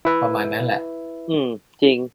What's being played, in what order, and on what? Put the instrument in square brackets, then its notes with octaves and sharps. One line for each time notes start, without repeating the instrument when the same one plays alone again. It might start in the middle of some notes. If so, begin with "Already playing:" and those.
[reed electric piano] E4 B4 E5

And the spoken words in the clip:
ประมาณนั้นแหละอืมจริง